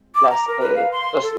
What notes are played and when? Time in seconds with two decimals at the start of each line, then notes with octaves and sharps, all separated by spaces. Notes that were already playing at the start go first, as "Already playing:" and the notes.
0.15 D6
0.30 A#5
0.48 A#4
0.61 B4
0.75 F5
0.92 C6
1.22 A4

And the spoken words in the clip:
las, eh,